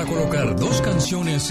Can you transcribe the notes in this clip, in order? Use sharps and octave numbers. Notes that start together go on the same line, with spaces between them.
F3 D5
C3
C2 C5